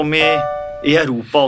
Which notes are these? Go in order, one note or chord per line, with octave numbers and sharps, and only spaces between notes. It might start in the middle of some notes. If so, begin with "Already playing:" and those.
D5 F#5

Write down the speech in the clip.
om i, i Europa